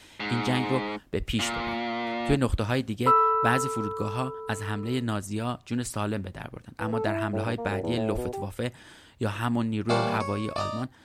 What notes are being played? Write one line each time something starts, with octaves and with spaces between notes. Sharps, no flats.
G#2
A#2
A4 B5 E6
E3
A4
E4
A2
G2
A#3
F#2
E2
A2
B2
G4
E3 G3 A#3 D4 C5 C#5
C#5
D5 D#5 A#5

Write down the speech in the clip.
این جنگ رو به پیش ببرن. توی نقطه های دیگه بعضی فرودگاه ها از حمله نازیا جون سالم به در بردن. اما در حمله های بعدی لوفتوافه یا همون نیروی هوایی آلمان